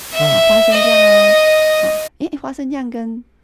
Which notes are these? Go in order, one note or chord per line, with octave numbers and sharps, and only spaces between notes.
E5
D#5